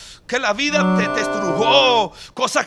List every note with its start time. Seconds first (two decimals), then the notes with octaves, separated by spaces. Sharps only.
0.70 F#3 D4
1.02 C3